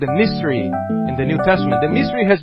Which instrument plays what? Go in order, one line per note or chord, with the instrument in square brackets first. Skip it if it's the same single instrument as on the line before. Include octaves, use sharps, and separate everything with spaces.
[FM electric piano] G2 D5 F#5
D3 F#3 A3
A2
F#3 C4
G2 E5 G5
E3 A3
E2
C3 G3 C4
B1 D5 F#5
B2 G3 D4
G1 D5 F#5
F#2 E3 A3 C4